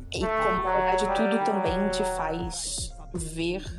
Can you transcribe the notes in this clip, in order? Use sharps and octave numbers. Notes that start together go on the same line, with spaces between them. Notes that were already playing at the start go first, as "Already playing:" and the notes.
A3
F#3
G3
F#3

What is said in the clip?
E como, na verdade, tudo também te faz ver